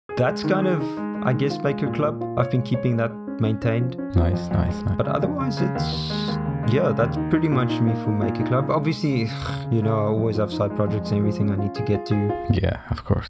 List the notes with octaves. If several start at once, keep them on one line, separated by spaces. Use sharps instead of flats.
G#4
G#3
D#3
G#4
D#4
G#3
G#3
D#3
F4
G#3
A#2
A#2
F4
C#5
G#3
C#5
G#3
G#3
C#4
C#4
C#4
F3
C#4
F3
F2
F2
G#3
G#3
C#3
F2
C#3
C#3
D#2
D#2
G#3
D#2
C#3
G#3
C#3
D#2
D#4
D#4
A#2
D#4
A#3
D#4
A#2
D#4
C#3
G#3
G#3
C#3
C#3
C#3
C#3
C#3
G#3
F2
F3
D#4
G#3
F2
G#3
F3
C#4
F4
G#4
F4
G#4
F4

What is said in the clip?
that's kind of, I guess, Maker Club. I've been keeping that maintained. Nice, nice, nice. But otherwise, it's yeah, that's pretty much me for Maker Club. Obviously, you know, I always have side projects and everything I need to get to. Yeah, of course.